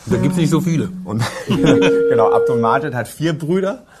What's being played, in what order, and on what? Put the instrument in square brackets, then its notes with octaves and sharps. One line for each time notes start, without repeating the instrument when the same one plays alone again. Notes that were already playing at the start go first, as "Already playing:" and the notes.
[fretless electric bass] F#3
[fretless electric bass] C#4 [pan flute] A#4